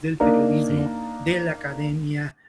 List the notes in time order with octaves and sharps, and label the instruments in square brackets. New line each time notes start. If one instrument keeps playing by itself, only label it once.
[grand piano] A#3 D4 D#4 A#4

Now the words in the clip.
del periodismo, de la academia,